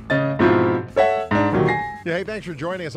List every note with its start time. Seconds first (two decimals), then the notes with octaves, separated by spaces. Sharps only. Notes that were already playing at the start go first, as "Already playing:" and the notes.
0.10 C#3 D#5 A6
0.39 G#2 B2 F3 C4 E4 F4
0.96 A4 C#5 E5 F#5
1.31 G#2 D4
1.52 D2 A#2 D#3 F#3 G4
1.68 G#5 A#6 C7